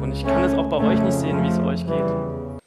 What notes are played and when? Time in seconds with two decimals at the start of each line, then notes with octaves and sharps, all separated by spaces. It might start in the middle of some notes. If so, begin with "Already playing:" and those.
Already playing: C#2 C#3
0.25 A3 C#4
0.79 F2 C#3 A3 C#4
1.33 F3 A3
1.88 E2 C#3 E3 G3